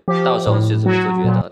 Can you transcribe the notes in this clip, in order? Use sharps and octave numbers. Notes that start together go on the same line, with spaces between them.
F3 G4
A2
F#3 F#4
A#2